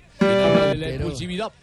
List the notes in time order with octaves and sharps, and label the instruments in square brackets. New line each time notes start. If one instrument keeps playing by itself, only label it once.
[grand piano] G3 [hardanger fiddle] D5
[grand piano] E3
G3